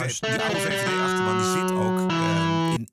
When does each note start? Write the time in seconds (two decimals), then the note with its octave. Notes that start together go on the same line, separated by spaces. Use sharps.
0.23 A3
0.39 A3
0.49 G#3
0.54 G3
0.70 G3
0.86 F#3
2.10 E3